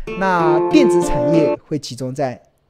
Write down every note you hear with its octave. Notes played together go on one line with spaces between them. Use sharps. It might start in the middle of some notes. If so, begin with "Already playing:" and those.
A3
F3
F3
D4
A3